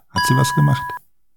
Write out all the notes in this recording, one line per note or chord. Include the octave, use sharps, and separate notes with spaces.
B5 G#6